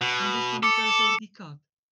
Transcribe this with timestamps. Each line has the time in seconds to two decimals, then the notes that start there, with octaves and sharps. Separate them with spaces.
0.01 B2
0.63 A4 D6 C#7